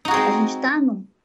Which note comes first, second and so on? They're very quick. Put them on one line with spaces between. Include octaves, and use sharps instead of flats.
D#4 F#4 G#4 C4 G#3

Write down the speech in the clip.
a gente está num